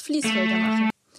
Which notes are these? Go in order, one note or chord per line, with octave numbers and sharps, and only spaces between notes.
A3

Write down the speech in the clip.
fließfähiger machen.